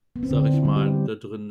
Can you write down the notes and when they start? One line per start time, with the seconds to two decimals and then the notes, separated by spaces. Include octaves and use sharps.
0.16 B3
0.23 C4
0.31 D3 D4
0.54 E4
0.65 G3
0.77 G4